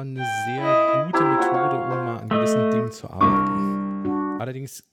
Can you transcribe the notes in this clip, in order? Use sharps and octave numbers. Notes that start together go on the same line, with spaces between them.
G5
E4 D#5
C4 E4 G4 A#5
F4 F#4 C#5 F#5
C#5 F5
C5 F5
A3 D#5
C2 D4 A#4 C#6 D6
G3
D4 F#4